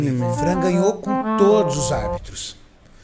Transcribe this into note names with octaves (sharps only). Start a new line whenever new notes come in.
F3
D4
C4
G3
C4
A3
F3
F3
F3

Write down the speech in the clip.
unânime. Fran ganhou com todos os árbitros.